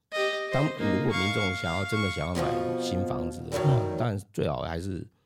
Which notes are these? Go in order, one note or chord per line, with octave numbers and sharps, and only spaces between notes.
G4 D#5
C5 D#5
A#3 D#4
F5 C#6
F5
C#6
F2 B2 D#3 F3
A2 D#3 E3 F#3 G3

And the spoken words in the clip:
当如果民众想要真的想要买新房子的话，嗯、当然最好还是